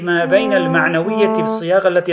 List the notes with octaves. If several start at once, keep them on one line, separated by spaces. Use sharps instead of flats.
C4
A3